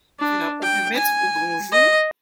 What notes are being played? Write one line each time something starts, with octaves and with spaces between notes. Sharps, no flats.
D4
G5
G#5
D#5